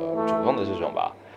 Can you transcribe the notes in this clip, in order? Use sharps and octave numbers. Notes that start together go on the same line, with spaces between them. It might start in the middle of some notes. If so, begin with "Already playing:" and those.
Already playing: E3
A3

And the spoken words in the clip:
主动的这种吧。